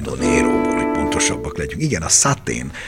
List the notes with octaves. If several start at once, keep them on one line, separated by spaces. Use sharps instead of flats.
B3 D4 E4 F4 A4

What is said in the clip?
Pinot Néróból, hogy pontosabbak legyünk. Igen, a szatén,